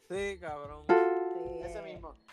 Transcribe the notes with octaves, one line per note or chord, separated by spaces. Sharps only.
F4 F#4 A4